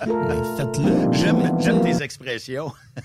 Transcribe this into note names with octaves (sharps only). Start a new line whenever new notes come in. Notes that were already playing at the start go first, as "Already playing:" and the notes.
A3 F4 A4 A#4
F3 G3 A#3 C4 D4 D#4
E3 B3
F3 A#3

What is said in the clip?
Mais faites-le. J'aime, j'aime tes expressions.